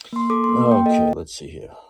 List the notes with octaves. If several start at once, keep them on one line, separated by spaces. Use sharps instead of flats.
A#3 C6
A4 D6
C6
A#3
A#3 G5
A4 D#5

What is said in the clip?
Okay, let's see here.